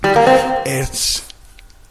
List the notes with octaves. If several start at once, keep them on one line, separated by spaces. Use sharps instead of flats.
G3
A#3
C4